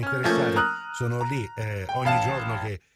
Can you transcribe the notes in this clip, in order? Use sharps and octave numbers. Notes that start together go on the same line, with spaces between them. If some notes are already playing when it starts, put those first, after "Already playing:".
C#4 F6
F3 A3 A#3 C#4
A#5 D#6 F6 F#6
A#5
G5
A1 F5 A5 E7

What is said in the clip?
interessata, sono lì eh, ogni giorno che